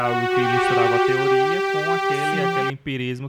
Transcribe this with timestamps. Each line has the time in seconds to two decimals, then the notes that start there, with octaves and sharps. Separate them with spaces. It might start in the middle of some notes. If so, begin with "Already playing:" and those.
Already playing: F#4
0.27 G4
1.16 G4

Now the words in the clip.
algo que misturava a teoria com aquele, Sim. aquele empirismo